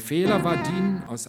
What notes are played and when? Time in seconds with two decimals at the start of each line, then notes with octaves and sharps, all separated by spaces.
0.25 D#2 C#3 F#3 C4 F4
0.47 F4
0.62 D#4
0.70 F4